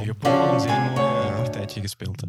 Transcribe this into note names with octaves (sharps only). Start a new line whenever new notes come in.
D3 F3 C#4 F4 F#4 D5
C3 G#3 G#5
D2 C#5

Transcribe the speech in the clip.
Tegen Polen een zeer mooi ja. partijtje gespeeld.